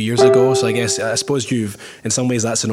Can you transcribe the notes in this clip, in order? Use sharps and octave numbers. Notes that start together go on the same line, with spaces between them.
G4 E5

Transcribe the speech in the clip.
years ago. So I guess I suppose you've, in some ways, that's an